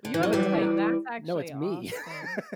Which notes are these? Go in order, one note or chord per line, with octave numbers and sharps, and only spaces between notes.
D3
E3
F#3
E3 G3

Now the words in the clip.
You no, have a no, type. No, that's actually no, it's me.